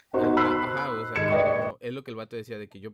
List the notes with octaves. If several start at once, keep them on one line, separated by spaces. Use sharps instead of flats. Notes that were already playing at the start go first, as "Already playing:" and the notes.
B3 D#4 F#4 C5
B5 E6 F#6 C7
G#2 G#6 C#7 E7
B4 D5 D#5 G5 C#6